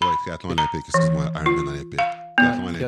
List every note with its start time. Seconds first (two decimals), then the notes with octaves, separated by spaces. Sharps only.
0.02 B5
0.58 A#5
0.94 E3
1.46 F4
1.99 F5
2.38 B3